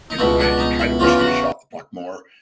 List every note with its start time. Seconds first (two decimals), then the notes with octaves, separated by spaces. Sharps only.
0.10 D#4
0.19 C#2 B2 E4
0.40 D4
0.59 D#4
0.79 E4
0.99 E2 C#3 E3 F4
1.19 F#4